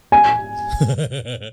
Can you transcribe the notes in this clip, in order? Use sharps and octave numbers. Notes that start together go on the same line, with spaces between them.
G#5